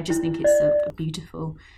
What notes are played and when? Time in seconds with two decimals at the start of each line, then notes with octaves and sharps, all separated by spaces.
0.10 E4
0.44 D5